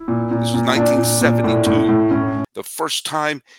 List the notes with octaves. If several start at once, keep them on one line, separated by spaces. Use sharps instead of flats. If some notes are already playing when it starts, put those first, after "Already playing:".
Already playing: E4
A#2
A#2
A#2
A#2 D4
A#2
A#2
A2
A2
A2
A2 C#4